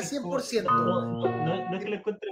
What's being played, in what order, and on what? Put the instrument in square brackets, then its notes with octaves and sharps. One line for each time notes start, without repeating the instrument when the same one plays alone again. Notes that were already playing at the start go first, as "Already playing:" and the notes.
[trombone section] A#2 [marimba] D3 A#3 F#6 [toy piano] C6 C#6 D#6
[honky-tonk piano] F#4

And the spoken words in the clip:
100%. No, no, no, es que la encuentre